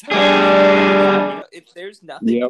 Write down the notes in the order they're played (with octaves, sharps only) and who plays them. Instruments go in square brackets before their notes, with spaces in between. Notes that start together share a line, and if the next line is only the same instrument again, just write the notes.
[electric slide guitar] G3 G#4 [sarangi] D4